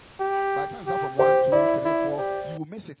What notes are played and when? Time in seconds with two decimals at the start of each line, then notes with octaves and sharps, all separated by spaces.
0.20 G4
0.87 G4
1.19 G4 C5
1.52 E4 D5
1.85 E4
2.18 G4